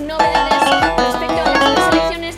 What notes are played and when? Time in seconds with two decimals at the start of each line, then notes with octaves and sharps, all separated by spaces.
0.19 E3 A5
0.35 C#4 A5
0.51 C#4 A5
0.62 C#4 A5
0.72 F#5
0.82 E3 A5
0.98 B3
1.14 B3
1.29 E3
1.45 C#4 F#5
1.55 C#5
1.61 C#4 A4
1.76 E3 F#4
1.92 E3 E4